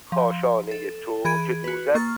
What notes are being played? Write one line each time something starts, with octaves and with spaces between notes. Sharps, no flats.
F3
A4
E3 G#4 B5 G#6 D7
F#4 B4
A#3 C#6 F6 A6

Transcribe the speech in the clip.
کاشانه تو که دوزد